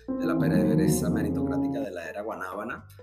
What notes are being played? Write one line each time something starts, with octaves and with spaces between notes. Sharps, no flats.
C4
E3
D#2
F#3
D#2
D#2
F2
C#3
C#3
C#3